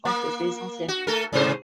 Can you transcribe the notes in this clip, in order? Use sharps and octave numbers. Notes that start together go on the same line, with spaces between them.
A#3
F#4
A3 A4 A#4
G#2 C3 C5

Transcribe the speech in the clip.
pense que c'est essentiel.